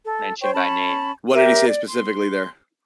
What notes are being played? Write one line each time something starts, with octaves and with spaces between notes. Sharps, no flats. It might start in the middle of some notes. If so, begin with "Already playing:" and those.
A4
C5 C#5 G5 C#6
C#4 A5 B5
G4 A#4 E5 G5
D5
C6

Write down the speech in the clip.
mentioned by name. What did he say specifically there?